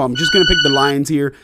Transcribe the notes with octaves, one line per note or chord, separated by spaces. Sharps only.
F#6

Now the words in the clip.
I'm just going to pick the Lions here.